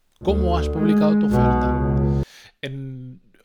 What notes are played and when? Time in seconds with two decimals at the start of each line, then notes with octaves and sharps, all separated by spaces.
0.23 D2
0.77 G#3
1.28 B1 B2
1.65 C#2